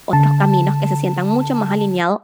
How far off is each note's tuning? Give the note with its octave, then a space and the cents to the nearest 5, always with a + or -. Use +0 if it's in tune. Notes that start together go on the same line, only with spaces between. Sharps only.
D3 -45 A5 +0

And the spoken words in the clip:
otros caminos que se sientan mucho más alineados